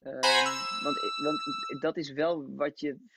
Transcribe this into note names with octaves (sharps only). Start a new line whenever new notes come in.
C5 F#5 G#5 A#5 B5
E6